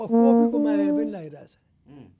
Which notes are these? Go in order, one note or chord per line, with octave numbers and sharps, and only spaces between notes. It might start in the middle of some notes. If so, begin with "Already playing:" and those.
A#3
D4